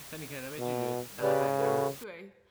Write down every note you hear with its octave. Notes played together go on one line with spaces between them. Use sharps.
B2
C#3 G4 B4 D5
F#4 A4 B4